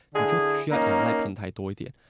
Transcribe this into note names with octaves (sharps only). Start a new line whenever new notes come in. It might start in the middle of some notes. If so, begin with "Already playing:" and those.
D3 E4 G#4
A#3 C#4 D#4 A#4